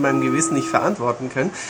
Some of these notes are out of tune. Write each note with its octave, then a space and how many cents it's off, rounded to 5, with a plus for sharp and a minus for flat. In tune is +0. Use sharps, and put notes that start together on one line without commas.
E4 -5 D#6 +20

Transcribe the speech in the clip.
meinem Gewissen nicht verantworten können,